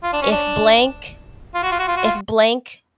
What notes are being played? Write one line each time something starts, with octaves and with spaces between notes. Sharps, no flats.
F4
D4
C#4
D4
F4
F#4
F4
F#4
F4
F#4
F4